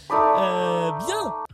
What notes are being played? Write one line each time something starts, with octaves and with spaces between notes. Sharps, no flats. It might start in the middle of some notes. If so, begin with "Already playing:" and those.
A3 D#4 D5 B5